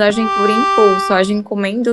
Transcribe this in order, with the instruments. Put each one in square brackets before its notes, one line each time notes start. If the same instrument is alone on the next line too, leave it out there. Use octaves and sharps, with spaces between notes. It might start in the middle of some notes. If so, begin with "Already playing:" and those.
[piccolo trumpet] G4